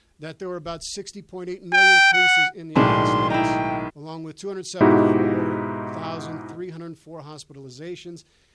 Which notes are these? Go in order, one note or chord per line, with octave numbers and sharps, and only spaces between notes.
G5
F#5
B1 A2 D#3 G#3 D4 C6
D#4 E4 G5
G#2 B2 D#4 E4 F#4 G4